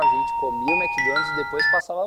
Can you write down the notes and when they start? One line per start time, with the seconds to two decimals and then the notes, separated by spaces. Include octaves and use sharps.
0.02 A#5
0.68 G#5
0.98 B6
1.16 F6
1.59 A6